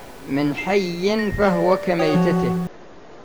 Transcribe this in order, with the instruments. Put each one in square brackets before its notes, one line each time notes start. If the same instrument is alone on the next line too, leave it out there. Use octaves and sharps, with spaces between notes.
[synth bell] C7 E7
A#6
[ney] D5
[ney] F#4 [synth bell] C#5 G5 D#6
[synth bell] F3